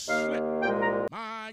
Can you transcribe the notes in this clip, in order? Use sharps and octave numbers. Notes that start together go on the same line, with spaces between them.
D#2 D#3 A#3 F5
C2 A#2 G#3 G5
A#5